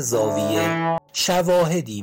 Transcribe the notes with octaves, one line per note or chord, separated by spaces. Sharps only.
D2
E3